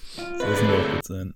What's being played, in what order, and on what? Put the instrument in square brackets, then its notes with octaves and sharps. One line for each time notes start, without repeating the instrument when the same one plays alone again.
[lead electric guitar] F4
[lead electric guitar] C4 D4 [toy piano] G#4 D#5 C#6 [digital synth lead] B4
[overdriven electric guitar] G#2 D5 [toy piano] G#4 D#5 B5
[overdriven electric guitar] D2 A#2 [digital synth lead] A4 [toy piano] A#4 C#5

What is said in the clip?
Das Essen soll auch gut sein.